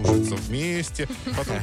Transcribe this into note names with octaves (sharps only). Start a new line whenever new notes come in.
F#2 A2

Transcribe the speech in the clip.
ужиться вместе, потом